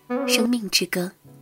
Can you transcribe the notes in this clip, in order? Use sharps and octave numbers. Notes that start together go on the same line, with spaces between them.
B3
C#4
B3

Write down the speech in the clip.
生命之歌、